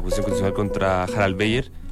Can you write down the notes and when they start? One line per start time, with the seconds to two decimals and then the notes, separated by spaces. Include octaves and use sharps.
0.12 C#5
0.23 C#5
0.31 A#2 B4
0.51 B4
0.69 G#3 B4
1.08 A#2 B4
1.47 G#3